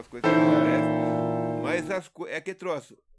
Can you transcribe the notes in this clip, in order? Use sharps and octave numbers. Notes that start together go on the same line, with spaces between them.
A#2 E3 C#4 D#4 E4 A4 C5 G5